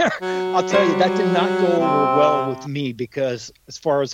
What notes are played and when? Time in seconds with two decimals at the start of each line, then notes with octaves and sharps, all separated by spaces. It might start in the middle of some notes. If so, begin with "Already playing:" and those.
0.22 F#3
0.71 G3 C5 C#5
1.78 C3 C4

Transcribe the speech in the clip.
I'll tell you that did not go over well with me because, as far as